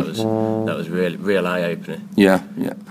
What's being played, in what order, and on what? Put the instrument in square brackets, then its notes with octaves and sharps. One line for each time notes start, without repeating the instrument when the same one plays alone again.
[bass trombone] A2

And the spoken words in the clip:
That was that was real real eye opener. Yeah, yeah.